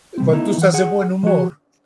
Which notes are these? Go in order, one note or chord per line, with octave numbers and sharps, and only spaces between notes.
C3 G3 C4
A3 B3 D#4 E4
E3 F#5
G#4 F#5
F3 F#4